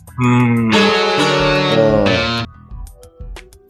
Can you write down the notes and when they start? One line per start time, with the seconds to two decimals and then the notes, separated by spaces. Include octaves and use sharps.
0.73 F#3 G3 G#4 A4
1.18 D3 C#4 D4 A#4
2.07 A#2